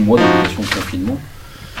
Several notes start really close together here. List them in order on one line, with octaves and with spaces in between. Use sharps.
F3 D#4 F#4